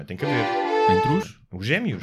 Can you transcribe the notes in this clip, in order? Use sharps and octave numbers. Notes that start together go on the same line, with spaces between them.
D4 F4 G4 B4
A4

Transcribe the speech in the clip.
é? Tem que haver. Entre os, Os gêmeos.